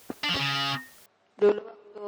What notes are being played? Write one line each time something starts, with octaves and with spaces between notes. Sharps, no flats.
D4
F3
C#4
C#3